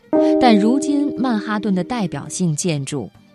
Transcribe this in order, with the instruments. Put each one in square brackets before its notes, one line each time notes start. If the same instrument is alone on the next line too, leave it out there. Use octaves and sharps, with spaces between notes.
[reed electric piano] D#4 G4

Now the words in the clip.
但如今曼哈顿的代表性建筑，